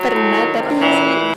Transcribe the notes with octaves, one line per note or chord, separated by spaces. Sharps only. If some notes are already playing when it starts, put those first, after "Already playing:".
Already playing: F#3
A2
D#3
C3
A#2 E3
A#2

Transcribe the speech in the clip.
pernah tapi